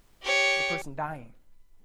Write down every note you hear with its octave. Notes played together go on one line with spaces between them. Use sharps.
G4 C#5